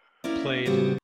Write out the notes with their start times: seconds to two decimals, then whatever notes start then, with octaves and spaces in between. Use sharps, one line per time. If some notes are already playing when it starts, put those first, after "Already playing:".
0.24 A#3 C#4 E4 A#4 D5
0.65 A2 C#3 G3 B3 C4 F#4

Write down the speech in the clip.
played